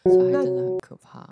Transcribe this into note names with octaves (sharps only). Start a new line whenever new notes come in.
F#3